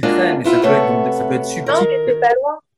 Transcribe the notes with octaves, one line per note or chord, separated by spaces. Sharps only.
G#3 A#3 D4 F4 F#4
B3 E4 F4
C3 A3 B3 C#5 A5
D#3 A#4